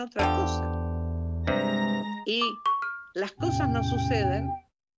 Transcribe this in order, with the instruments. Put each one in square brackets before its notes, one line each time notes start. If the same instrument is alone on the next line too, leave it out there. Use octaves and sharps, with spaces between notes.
[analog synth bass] E2 [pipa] D3 F3 G4
[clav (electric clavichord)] G2 C3 [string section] G#3 A#5 A#6
[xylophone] D6
C#6
F6
[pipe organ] E2 C3 C#4 [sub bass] A2 [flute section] G5